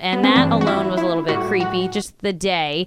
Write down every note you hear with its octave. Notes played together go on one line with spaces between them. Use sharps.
B3
C4
G2 E3 A3 D4
F#4
E4
E4
A2 G3 F#4
F#4